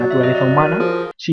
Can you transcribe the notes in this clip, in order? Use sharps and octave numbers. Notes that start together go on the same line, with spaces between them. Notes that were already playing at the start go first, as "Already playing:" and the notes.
Already playing: F#3 D5
E5
D#5
D5
A#4
F3 G#4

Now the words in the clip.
naturaleza humana, si